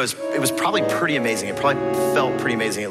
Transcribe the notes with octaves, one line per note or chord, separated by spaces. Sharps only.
D#4 E4 C#5
A2 G3 B3 D#4 G#4 D#5
B3 G#4 A#4 C#5
D#2 A2 C#3 F#4 G#4 C#5